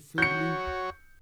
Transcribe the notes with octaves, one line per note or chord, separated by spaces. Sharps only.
F#4 C#5 G6 C#7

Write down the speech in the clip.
פייגלין